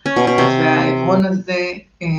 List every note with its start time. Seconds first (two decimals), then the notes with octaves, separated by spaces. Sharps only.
0.06 C#4
0.16 B2
0.27 B2
0.38 C3